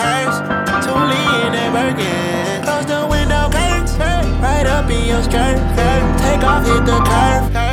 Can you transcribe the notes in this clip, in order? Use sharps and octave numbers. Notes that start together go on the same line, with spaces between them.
D3 E6 G6
G1 D6 F6
G1 E6 G6
G6
F2 D6 F6
D3 C6 E6
G1
D6 F6
G1
F2
D3
G1
G1
F2
D3
G1
G1
F2
C3 D6 F6
E3
F1
F2
C3 E6 G6
E3
F1
F2
C3
E3
F1
F2
C3 D6 F6
E3 D6 F6
F1 C6
D6
A5 C6
F2 G5 A#5
G5